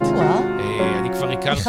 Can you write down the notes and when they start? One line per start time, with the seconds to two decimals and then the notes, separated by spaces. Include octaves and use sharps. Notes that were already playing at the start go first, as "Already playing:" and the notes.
Already playing: C3 D#3 G#3 C#4 F4
0.21 F#4
0.79 F#3 C#4 F#4